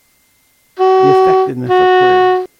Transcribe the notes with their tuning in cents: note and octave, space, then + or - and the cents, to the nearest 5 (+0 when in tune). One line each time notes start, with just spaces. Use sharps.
F#4 +35
F#4 -10